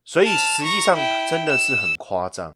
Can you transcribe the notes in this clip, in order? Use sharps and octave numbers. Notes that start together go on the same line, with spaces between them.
A5 F6
A#5 C#6
E4 G5
E6